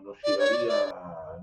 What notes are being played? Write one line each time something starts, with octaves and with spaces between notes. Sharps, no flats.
D5
C#5
D5
D5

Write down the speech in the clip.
no llegaría